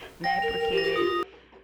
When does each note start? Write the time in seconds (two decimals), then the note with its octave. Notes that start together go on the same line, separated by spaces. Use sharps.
0.24 G5 A#6
0.42 A#4 F7
0.60 A#4 F7
0.72 G4
0.78 A#6
0.84 G4
0.96 F4 D#6